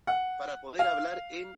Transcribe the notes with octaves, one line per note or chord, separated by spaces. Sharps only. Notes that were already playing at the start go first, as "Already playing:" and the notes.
F#5
F5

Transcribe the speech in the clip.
para poder hablar en